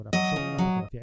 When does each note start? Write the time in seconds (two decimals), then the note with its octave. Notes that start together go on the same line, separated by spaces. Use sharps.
0.13 F#3 D#5
0.36 C#3
0.58 F#3